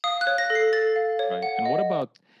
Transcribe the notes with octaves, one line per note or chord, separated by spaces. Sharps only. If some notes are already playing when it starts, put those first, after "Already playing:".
F5 D#6
F#6
C#5
A#6
A4
C7
A4 A6
F5
C#5
F#5
D#5